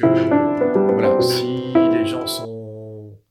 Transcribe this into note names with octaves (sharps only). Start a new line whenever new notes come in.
C3 F3 E4
D4
B3
G3
B3
C4
B2
E4